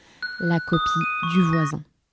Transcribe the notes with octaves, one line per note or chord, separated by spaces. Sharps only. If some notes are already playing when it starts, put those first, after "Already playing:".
F#6
D#6
D#7
C#6
A#6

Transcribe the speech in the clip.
la copie du voisin,